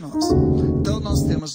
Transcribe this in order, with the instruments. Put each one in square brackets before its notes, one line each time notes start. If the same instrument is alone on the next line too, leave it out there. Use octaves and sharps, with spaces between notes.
[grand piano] D#4
F4
F1 D#2 C#3 F#4
F1 D#2 C#3